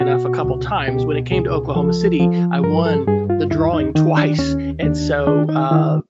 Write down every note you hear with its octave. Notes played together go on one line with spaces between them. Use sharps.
B2 F#4
C#2
B2 G4
C#2 G#4
F3 A4
F3
G2 A#4
A4
G2 G#4
F4
D#2 E4
D#4
D#3 D#4
D4
D#2 C#4
D#2 D4
D#3 D4
D#4
D#3 E4